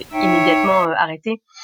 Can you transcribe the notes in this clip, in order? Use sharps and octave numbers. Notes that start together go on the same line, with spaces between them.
D#4 C#5 E5 G5